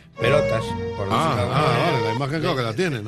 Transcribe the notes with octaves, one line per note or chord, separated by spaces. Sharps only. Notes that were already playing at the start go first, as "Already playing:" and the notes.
A#1 G#2 D#3 A#3 C#5
F#2 F#3 A#3 A#4
F#2 F#3 A#3
G#2 D#3 G#3 A#4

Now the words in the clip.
pelotas, por Ah, ah, manera. vale, la imagen creo que la tienen.